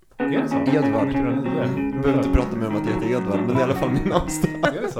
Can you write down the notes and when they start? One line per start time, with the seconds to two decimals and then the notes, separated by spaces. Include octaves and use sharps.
0.20 C#3 B3
0.36 D#2 C4
0.51 C#3 C#4
0.67 C#3 C4
0.82 C#3 C#4
0.93 C#4
0.98 C#3 D4
1.14 C#3 C#4
1.30 D#2 C4
1.46 F#3 C4
1.61 C#2
1.77 C#3
1.93 C#3
2.08 C#3 C#4
2.25 F#3
2.40 C#2
2.56 C#2
2.71 D#3
2.87 F#3
3.02 F#3
3.18 F#2
3.34 F#3 D4
3.49 F#3
3.55 E4
3.66 F#2
3.76 F#4
3.81 D#3
3.96 D#3
4.13 F#2
4.28 D#3
4.44 D#3